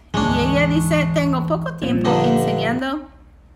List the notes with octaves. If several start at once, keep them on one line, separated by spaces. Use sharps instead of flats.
D2 G#2 E3 G#3 D4 C#6
A#2 F3 G3
G2 D3 D#4